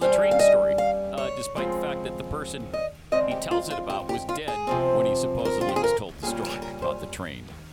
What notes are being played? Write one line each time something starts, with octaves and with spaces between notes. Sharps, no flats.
G2 G3 C#4 C5
F5
D#5
F5
C#5
C#3 F3 G#3 C4
D#5
F2 C#3 G#3 C4 D#5
G4
F4
F4
G4
G4
F4
G#4
C3 F3 C4
A#4
F4
G4
G#4
A#4
A#2 G3 C#4 G#4
A#4
C5